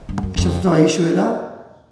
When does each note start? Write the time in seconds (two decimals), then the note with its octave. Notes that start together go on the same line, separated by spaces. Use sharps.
0.09 G2
0.23 F#2
0.38 F2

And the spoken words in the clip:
יש את אותו האיש שהוא העלה?